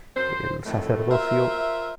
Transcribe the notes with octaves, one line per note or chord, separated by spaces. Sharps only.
F#2 C5
F2 A2 D#3 A3
F4 A#4 C5 E5